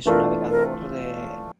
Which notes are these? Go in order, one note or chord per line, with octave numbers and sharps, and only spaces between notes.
E3 A3 D4 F4 A#4
A#4